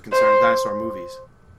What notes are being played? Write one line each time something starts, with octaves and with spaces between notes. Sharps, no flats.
C5